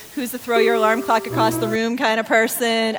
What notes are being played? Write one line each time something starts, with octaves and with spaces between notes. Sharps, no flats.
G4
B2 E4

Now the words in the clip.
Who's the throw your alarm clock across the room kind of person?